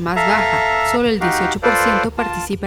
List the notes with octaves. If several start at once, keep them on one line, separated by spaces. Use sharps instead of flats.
A4 E5 F5 A#5
D#4 F#4 G4 F5
F4 A4 B4 C5 D5 F5
F4 A5